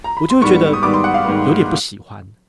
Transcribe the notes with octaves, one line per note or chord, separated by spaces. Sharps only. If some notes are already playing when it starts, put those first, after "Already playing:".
A#5
B5
C6
G#2 D#3 G3 B3 C#6
D#6
G#2 D#3 G3 B3 D6
C6
F#5
F5
G#2 D#3 G3 B3